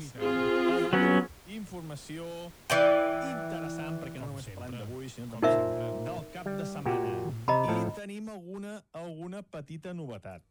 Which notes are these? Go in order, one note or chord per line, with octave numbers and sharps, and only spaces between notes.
C4 F4 G#4
F#3 B3 C#4
E3 D5 G5
A#2 D#4 A#4 C5 E5
G3
A#2 F#4 G4
C3 D#5 A#5 B5
A2 F3 A4